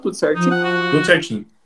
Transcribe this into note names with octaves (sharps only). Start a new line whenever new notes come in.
F3 D#4
F#5
F#4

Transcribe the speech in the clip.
Tudo certinho? Tudo certinho.